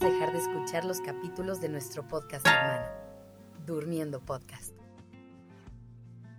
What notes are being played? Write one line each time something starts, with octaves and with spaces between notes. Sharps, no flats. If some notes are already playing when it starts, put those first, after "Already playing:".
F#4 A#5
C#5 D#5 F5 A5 A#5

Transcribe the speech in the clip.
dejar de escuchar los capítulos de nuestro podcast hermano, Durmiendo Podcast.